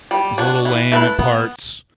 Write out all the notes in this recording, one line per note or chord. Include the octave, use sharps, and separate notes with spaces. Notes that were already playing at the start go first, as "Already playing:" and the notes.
G3
D4 F#4
E3
A3 E4 B4
B3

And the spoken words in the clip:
was a little lame at parts.